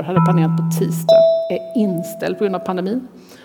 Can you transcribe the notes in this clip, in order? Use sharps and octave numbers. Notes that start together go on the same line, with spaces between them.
E3
E5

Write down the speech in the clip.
hade planerat på tisdag, är inställd på grund av pandemin.